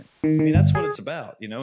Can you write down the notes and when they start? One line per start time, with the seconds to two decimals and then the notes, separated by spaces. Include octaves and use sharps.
0.24 D#3
0.39 D#3
0.55 G1
0.75 G#4